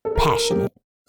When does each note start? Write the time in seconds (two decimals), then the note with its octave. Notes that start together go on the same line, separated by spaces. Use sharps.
0.05 A4
0.16 A#4
0.51 G4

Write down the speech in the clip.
passionate.